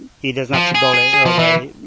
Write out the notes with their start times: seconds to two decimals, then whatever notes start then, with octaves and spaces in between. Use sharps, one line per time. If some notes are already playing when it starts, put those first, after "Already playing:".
0.53 F3
0.75 G#4
0.94 G#4
1.14 G#4
1.26 F3
1.39 E3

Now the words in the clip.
ide znači dole ovaj,